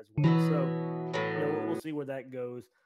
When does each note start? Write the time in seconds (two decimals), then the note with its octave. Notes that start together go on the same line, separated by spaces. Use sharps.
0.18 D3
0.24 B2 E3 F#3 B3 E4
1.14 A2 F#3 B3